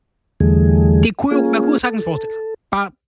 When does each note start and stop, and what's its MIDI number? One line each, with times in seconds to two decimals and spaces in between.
0.40 1.06 40
0.40 1.06 50
0.40 1.06 52
0.40 1.06 55
0.40 1.06 57
0.40 1.06 68
1.31 1.78 58
1.31 1.78 61
1.31 1.78 65
1.31 1.78 68
1.84 2.54 69